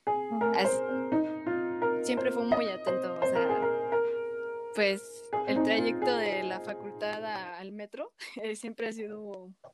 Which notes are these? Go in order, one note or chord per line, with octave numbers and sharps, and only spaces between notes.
G#4
A#4
C5
C4
D#4
F4
A#4
C5
D#5
C5
C5
A#4
G#4
A#4
A#4
G#4
C4
D#4
F4
G#4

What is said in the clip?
Así, siempre fue muy atento, o sea, pues el trayecto de la facultad al metro eh, siempre ha sido